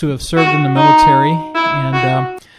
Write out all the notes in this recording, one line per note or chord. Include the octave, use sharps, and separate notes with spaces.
F#4
D#4
E4
F#4